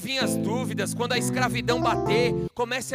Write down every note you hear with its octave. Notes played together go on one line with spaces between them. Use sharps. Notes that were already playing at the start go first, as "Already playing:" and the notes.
A2 E3 A3 C4
C2 B2 B3
E4
F4
G4
D2 C3 F3 F4 A4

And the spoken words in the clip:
vinham as dúvidas, quando a escravidão bater, comece